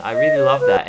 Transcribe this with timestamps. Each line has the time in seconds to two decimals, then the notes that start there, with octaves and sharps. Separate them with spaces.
0.13 D#5
0.36 C#5
0.60 B4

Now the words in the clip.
I really loved that.